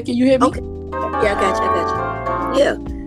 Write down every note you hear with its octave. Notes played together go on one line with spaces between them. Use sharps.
D#4 C5
C#4 D5 G5 G#5
A2 D3 A3 D5
F#4 G5
C5 F5
F3 C4 E4 C#5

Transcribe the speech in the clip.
Can you hear me? Okay. Yeah, I got you. I got you. Yeah.